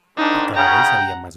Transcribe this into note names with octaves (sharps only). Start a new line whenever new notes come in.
A1 D4 D#4
C#3 F#5 G5 A#5